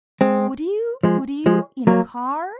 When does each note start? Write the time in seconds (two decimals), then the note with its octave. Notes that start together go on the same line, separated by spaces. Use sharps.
0.21 G#3 C4
1.03 F3 G#3
1.46 F3 G#3
1.87 F#3 A#3